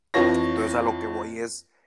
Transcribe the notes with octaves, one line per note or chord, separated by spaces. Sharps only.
F2 E3 F3 C#5 A#6